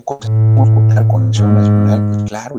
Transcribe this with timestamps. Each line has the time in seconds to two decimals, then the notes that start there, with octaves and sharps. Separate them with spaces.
0.23 A2
1.37 G#2